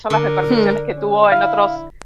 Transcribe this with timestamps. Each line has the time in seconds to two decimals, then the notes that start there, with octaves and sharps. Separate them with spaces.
0.10 D3 A#4
0.96 C#4
1.32 E4 F5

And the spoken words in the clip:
son las repercusiones hmm. que tuvo en otros